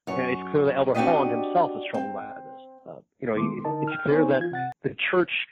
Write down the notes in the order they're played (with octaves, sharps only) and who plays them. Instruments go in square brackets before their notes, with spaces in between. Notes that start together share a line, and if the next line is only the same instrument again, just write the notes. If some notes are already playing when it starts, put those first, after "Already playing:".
[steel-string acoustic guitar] F#2 C#5
C4 D4 F#4 G4 D5 D#5
C4
[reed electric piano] D#3 G#3 A3 B3 C6 D6
D3 D#4 A#4 D#5 A5
G5 F6
B3 D#4 C5 C#5 G#5
E3 F4 G#6
C3 F#5 A6